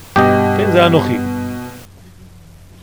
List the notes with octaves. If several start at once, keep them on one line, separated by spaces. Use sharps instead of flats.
G2 B2 G4 D#5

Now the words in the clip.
כן, זה אנוכי.